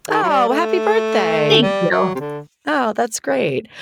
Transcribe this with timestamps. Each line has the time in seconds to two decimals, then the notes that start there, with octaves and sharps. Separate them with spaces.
0.10 D#3
0.23 F#3
0.29 G3
0.49 A3
1.63 G3
1.91 F#3
2.15 C3
2.20 D3